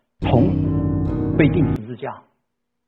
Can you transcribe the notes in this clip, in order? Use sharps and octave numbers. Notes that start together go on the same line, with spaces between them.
G#1 F#2 B2 D#3
A#2 D3
G#1 F#2 B2 D#3
A#2
B2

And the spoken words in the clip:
同被钉十字架